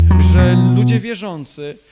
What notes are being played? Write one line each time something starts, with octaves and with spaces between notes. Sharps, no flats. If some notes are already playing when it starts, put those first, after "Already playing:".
Already playing: E2
F#3
B2